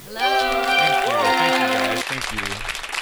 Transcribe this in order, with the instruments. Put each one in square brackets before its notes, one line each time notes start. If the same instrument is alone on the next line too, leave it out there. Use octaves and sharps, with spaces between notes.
[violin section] C4 G4 G5
G5
C4 F4 A#5